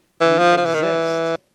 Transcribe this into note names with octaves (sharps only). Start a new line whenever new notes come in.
E3
F3
F3
E3
D#3
E3